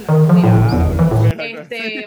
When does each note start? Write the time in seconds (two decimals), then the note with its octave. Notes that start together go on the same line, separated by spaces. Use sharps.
0.09 D#3
0.29 F3
0.44 A2
0.55 F#1
0.72 E2
0.85 G1
0.99 E3
1.11 A2